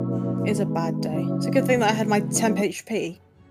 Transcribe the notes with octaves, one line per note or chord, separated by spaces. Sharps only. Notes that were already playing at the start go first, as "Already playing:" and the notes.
Already playing: B2 F#3 A#3 C#4 E4
D#3 G#3 B3
C#3 F#3 C#4 E4
C#3 E3 G#3 B3
F#3 A#3 C#4 E4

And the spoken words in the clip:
It's a bad day. It's a good thing that I had my temp HP.